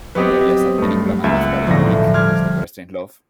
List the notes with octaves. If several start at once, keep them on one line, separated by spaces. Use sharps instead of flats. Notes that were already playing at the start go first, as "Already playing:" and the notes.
F#3 B3 C4 G4 B4 D#5
G2 A3
C#2 A#3 E5
F#5
B1 E2 A2 D3 F3 A#6
G3 G4 C6 F6 G#6